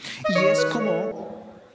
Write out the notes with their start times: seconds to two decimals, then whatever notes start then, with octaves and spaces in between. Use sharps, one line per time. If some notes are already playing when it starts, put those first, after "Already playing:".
0.24 D#5
0.35 D#3 C#5
0.57 B4
0.80 A3 C#5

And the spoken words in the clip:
Y es como,